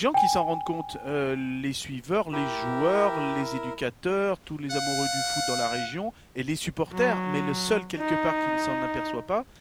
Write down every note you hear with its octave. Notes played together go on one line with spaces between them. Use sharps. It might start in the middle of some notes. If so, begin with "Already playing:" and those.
G5 G#5
E4 G4 A#4
F5 F#5
F#3
D#4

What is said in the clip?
gens qui s'en rendent compte. Euh, les suiveurs, les joueurs, les éducateurs, tous les amoureux du foot dans la région et les supporters. Mais le seul quelque part qui ne s'en aperçoit pas,